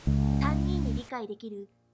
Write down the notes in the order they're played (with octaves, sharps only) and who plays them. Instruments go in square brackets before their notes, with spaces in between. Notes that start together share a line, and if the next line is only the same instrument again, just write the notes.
[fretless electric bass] C#2